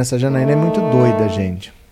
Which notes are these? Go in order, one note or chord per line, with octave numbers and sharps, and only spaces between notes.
D#3 A3